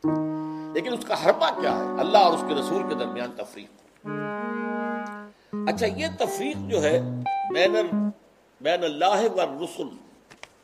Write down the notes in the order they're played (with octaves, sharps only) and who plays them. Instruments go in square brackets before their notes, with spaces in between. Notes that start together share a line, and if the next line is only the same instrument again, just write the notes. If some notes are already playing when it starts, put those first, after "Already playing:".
[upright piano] D#3 D#4
[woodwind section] F#3 G3 B3 D4 F#4
[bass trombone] D3 [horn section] G#3
[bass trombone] A#3
[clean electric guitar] G#3
F#2
G4
G2
B2
G5
F#4
F4
G#3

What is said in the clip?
لیکن اس کا حربہ کیا ہے؟ اللہ اور اس کے رسول کے درمیان تفریق۔ اچھا یہ تفریق جو ہے، بین بین اللہ و رسول